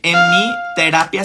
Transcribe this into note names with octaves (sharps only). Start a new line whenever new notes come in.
F5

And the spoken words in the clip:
en mi terapia